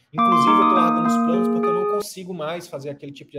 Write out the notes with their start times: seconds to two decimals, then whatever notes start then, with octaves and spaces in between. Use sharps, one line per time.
0.18 A#3 D6
0.32 C6
0.47 D#4 D6
0.62 D#6
0.76 A#3 D#6
1.05 A#3 D#6
1.34 G#4
1.63 G#4 D#6